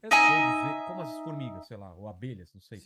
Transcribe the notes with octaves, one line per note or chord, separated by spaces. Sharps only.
D#4 D#5 E5 G#5